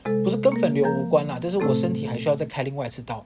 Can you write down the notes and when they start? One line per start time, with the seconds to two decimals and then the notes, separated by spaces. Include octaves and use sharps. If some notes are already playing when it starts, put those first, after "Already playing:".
0.05 C3 G#3 A4
0.52 A#3 A#4
0.84 F3 A#4 A#5 G6
1.60 A2 C3 A3 C4 A4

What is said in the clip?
不是跟粉瘤无关啦，就是我身体还需要再开另外一次刀。